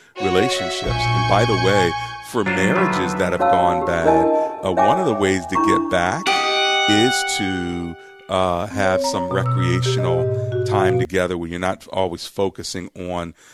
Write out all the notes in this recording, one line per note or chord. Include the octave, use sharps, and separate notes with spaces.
F#4 C#5
E5
A#1 G#5 C#6 G6
F#3 D4 F4 C5
D3 D#3 F4 B4 E5
C#4 F#4 C#5 F5 A5 E6
G4
D4 E4 A#4 D#5 G#5 A5
C#5 E5 G5 G#5 D6
D4 E4 A#5 C#6
G4 D#5 F#5
C4
C#5
A#5
B2
E6
G4
D#5
G#2
F#4
F5
B2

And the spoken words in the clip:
relationships. And by the way, for marriages that have gone bad, uh, one of the ways to get back is to uh, have some recreational time together where you're not always focusing on